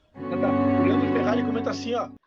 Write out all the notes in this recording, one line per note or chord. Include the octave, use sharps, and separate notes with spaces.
G2 D3 B3 C#4 F#4